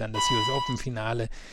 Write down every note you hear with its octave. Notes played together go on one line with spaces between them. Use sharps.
B5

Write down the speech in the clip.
Dann das US Open Finale